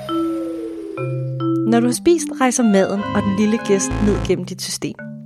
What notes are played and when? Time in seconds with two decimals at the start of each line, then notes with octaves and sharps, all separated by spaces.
0.09 E4
0.97 C3
1.40 E4
2.59 F5
2.96 D#2 G#2 C5 B5 C6
3.43 C4 G#4 C5 G#5
3.90 A1